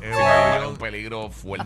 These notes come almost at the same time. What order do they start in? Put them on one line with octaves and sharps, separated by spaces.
A5 C#5 G#5 E5 D#5